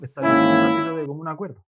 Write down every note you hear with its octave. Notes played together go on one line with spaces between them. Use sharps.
G#2 D#3 A#3 C#4 E4